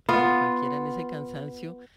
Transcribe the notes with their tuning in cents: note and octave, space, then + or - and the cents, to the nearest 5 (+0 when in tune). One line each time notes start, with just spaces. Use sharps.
B3 +0 F4 +0